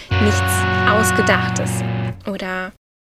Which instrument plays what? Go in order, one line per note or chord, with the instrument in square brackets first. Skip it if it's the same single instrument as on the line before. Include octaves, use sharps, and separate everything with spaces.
[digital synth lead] F#2 [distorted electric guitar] A#2 F#3 [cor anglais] F#4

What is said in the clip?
nichts Ausgedachtes oder